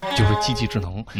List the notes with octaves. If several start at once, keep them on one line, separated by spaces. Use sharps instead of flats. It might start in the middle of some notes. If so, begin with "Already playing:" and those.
F#3
C#4
G#3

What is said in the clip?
就是机器智能，